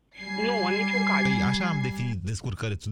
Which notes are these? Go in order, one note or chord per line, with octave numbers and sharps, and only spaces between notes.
G3 G#5 G#6 C7